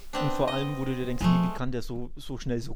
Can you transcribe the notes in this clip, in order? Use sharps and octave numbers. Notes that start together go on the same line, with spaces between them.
B3 C4 D4
D#5
F3 G#3 A3 F4